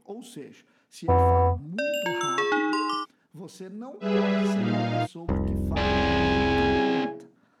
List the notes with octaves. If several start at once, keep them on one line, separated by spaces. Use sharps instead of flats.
F2 B3
D5
F7
F4
E6
G#4
D#4
C6
D6
G3 G#4 B4 E5
A#2 D#4 F5
F1 C2
C#3 C4 E4 G#4 D5 G#5